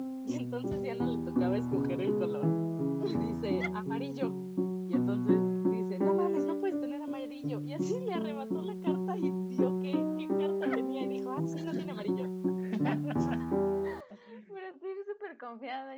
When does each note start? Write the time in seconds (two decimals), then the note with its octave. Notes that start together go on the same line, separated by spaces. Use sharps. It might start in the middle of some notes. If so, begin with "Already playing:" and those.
Already playing: C4
0.28 B2
0.64 G3
1.00 E2
1.36 B2
1.71 C#3
2.07 G#3
2.43 E3
2.79 C#3
3.14 E2
3.50 F#3
3.86 C#3
4.22 F#3
4.57 F#3
4.93 B2
5.29 F#3
5.65 F#3
6.00 G3
6.36 D4
6.72 D4
7.07 D4
7.43 D3
7.79 F#3
8.15 A3
8.50 F#3
8.87 F#3
9.22 F#3
9.58 F#3
9.93 D#4
10.30 G3
10.65 C4
11.00 G3
11.37 E3
11.72 F#3
12.08 F#3
12.44 F#3
12.79 D3
13.15 E2
13.51 G3